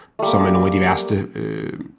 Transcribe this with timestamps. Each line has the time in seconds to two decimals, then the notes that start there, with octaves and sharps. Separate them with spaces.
0.19 A3
0.22 G3
0.26 A#3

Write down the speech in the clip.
som er nogle af de værste øh,